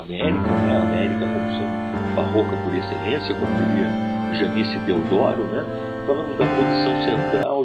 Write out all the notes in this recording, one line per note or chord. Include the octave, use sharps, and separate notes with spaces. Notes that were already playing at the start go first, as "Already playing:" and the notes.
F2
G2
A2 D4 F4 A4
D4 F4 A4
G2 G4 A#4 F5 A5
G4 A#4 F5 A5
A#2
A2 D4 A4 C5 G5
D4 A4 C5 G5
A#2 A3 C4 E4
A3 C4 E4
D3 C4 G4 D5 F5 A5
D3 C4 G4 D5 F5 A5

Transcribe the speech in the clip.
América, né? a América como sendo barroca por excelência, como diria Janice Teodoro. Né? Falamos da posição central